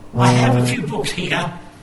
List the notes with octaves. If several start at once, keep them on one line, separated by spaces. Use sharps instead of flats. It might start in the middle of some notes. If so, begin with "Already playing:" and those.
B2